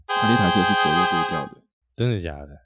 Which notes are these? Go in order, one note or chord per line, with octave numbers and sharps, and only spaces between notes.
G#4 C5 G5